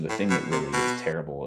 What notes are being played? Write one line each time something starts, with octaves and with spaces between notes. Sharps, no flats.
A2
B2
C3
B2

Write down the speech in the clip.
the thing that really is terrible